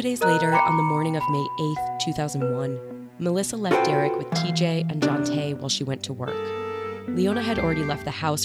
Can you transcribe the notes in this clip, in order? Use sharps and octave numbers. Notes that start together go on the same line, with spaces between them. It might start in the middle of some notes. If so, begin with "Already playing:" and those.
A#4 D#5 A#5 F#6
G5 A#5 B5 D6 C#7
B5
F#5
B4
F4 F#4 A4 B4 C5 G5
E3 F5
C3 D4
A#3 G#4 A4
B3
A3 G4
C#2 C7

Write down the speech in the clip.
days later, on the morning of May 8th, 2001, Melissa left Derrick with TJ and Jonte while she went to work. Leona had already left the house